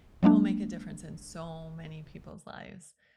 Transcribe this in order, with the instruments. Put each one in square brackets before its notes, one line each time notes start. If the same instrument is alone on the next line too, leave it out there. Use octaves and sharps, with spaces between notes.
[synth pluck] F#3 G#3 A#3 D4